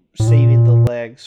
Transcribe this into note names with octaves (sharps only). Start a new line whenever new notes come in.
A2
A#2